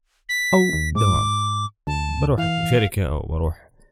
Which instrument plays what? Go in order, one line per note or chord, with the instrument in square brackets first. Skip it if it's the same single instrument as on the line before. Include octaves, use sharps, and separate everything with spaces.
[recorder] B6
[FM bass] D#2
[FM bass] G#2 [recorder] D6
[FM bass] D2 [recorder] A5
[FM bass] E3 [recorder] F5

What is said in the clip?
أو دوام. بروح شركة أو بروح